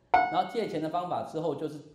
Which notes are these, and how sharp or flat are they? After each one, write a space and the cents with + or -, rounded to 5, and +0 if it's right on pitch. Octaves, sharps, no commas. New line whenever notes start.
F#5 -25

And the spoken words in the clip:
然后借钱的方法之后就是。